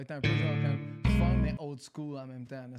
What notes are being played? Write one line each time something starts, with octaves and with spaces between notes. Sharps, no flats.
A2 D3
B1 D#3 G#3